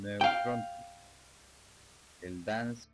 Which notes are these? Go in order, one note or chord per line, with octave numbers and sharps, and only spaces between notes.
F5 G5